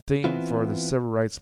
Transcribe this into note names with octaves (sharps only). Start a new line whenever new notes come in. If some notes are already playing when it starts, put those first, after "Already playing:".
E3 B3 C4 E4 F4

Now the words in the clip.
theme for the civil rights